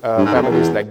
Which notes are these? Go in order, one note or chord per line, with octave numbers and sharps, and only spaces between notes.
G2
G#2
F2
C3
E2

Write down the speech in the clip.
uh, families like